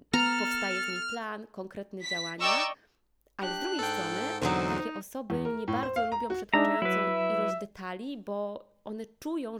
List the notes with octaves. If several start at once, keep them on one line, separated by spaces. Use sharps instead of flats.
B3 A4 A#5 F6
B6
D5 D#5 G5 A#5 C#6 E6
D4 G4 F#6
G#2 A4 G5
E2 D3 F#3 C4 D#4 C5
E2
A#4
A2
C5
F5
A#5
F#4
G#3 D4 D#4 E5 A#5
F#3 E4 B4